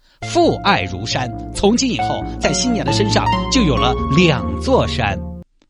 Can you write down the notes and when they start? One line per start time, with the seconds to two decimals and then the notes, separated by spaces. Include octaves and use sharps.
0.22 A2 F5
0.44 A#1
0.67 F3
0.88 A#1
1.11 A2
1.33 A#1
1.55 F3
1.77 A#1
1.99 A2 F#5
2.21 A#1
2.44 F#3 F5
2.66 A#1
2.88 A2 A5
3.10 A#1
3.26 A#5
3.32 F#3 C6
3.54 A#1
3.77 C#3 C#6
3.98 D#2
4.21 F3
4.43 D#2
4.66 C#3
4.87 D#2
5.10 F3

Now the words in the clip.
父爱如山，从今以后，在新娘的身上就有了两座山。